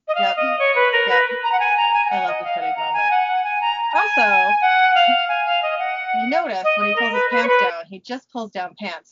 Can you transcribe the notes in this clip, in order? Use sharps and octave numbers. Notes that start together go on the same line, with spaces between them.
D#5
F5
D#5
C#5
B4
A#4
B4
A#5
F#5
G#5
A#5
G#5
G#5
F#5
D#5
F5
F#5
A#5
G#5
F#5
F#5
G#5
A#5
A#5
G#5
F#5
F5
G#5
F5
D#5
F#5
D#5
D#5
A#4
B4
B4
C#5
B4